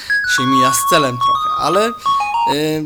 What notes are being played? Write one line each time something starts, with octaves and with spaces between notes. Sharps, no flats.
G#6
F#6
C#6
C#6
D#6
C#6
G#5
A#5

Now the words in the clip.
się mija z celem trochę, ale yy,